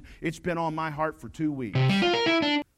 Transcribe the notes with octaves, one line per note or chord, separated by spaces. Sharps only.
C3
G3
F4
A#4
E4
D4